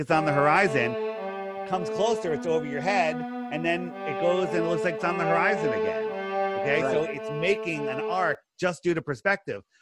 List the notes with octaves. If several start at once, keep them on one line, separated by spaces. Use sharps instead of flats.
G3
A3
G3
A3
B3
G3
A3
G3
A3
G3
A3
A3
A3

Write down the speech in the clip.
it's on the horizon comes closer, it's over your head, and then it goes and it looks like it's on the horizon again. Okay, right. so it's making an arc just due to perspective.